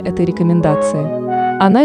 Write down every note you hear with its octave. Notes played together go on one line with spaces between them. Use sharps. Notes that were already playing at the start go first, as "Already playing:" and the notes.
Already playing: F#2 F#3
G#2 G#3 B4
C#5
B2 G#3 D#5
F#5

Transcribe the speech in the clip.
этой рекомендации? Она